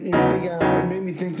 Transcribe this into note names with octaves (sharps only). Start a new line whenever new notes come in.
E2 C#3 F#3 B3 D#4
E2 C#3 F#3 B3 D#4